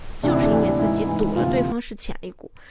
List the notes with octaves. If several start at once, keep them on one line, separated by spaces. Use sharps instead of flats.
D2 C3 E3 D4
E4
D4
D2 C3 E3
G#2 E3 E4
G#2 E3
D2 C3 E3 F4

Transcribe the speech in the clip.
就是因为自己赌了对方是潜力股，